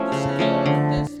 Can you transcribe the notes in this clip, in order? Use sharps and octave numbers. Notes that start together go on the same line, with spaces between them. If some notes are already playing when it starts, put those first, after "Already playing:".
Already playing: F3 A3 C#4
C#3
F3 A3 C#4
D3